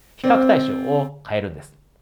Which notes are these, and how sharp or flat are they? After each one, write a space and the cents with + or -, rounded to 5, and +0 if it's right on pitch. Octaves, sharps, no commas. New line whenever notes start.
C4 +0 D5 -25